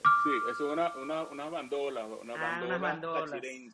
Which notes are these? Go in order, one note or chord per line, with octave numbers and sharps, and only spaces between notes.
D6 F6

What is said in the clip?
O... Sí, eso es una, una, unas bandolas, una ah, bandola.